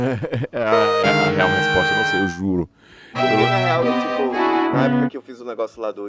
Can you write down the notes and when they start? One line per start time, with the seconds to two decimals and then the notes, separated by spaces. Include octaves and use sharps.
0.72 A#4 D#5
1.04 D3 D#3 G#3 F5
1.40 G5
3.16 B2 E5 G5
3.81 B3 C4 G4 D#5
4.32 D4 E4 F#4 G#4
4.73 C#3 B3